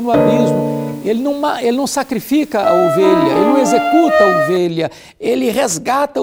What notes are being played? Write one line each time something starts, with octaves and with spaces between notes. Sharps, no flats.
D3 A#3 D4 B4 C#5 D#5
E5
D#4 E4
D4 G#4
F5
D#5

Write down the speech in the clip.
no abismo. Ele não, ele não sacrifica a ovelha, ele não executa a ovelha, ele resgata a